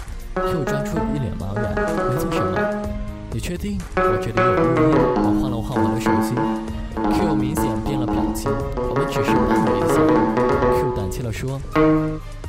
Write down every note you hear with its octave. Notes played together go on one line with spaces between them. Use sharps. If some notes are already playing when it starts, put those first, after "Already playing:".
F#3
G#3
A3
G#3
G#3
E3
F#3
E3
E3
F#3
G#3
F#3
F#3
E3
D#3
C#3
B2
G#2
A2
A2
A2
A2
G#2
G#2
A2
G#2
G#2
A2
C#3
B2
C#3
C#3
A2
B2
A2
B2
E3
C#3
D#3
B2
A2
B2
C#3
B2
D#3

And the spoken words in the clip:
？”Q 装出一脸茫然，没做什么。你确定我这里有录音？我晃了晃我的手机，Q 明显变了表情。我们只是抱了一下，Q 胆怯地说。